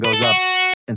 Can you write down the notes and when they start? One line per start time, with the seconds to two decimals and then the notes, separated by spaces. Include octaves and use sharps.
0.05 B4
0.13 A4
0.22 F#4